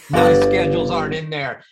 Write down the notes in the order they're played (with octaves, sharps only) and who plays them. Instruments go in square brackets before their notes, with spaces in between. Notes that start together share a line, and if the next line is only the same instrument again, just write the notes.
[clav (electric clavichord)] G1 F#4 D5 [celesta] B4 F5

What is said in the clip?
My schedules aren't in there.